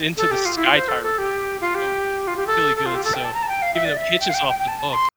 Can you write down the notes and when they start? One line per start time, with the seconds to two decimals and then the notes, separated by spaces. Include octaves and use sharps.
0.17 A4
0.31 G4
0.45 F4
0.56 E4
0.65 F4
0.75 C5
0.88 A4
1.03 A4
1.18 G4
1.61 F4
1.75 G4
2.28 F4
2.37 G4
2.47 A4
2.77 A4
2.86 F4
2.95 G4
3.05 A4
3.14 G5
3.24 A5
3.34 A#5
3.43 A5
3.48 G5
3.62 F5
3.74 E5
3.85 D5
3.97 E5
4.20 G5
4.29 F5
4.34 G5
4.49 G5
4.59 G5
4.68 A5
4.78 A5
4.93 C6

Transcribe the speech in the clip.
into the Sky Tyrant, both really good. So even though Hitch is off the book,